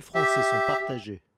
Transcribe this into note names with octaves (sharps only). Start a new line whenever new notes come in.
G4 E5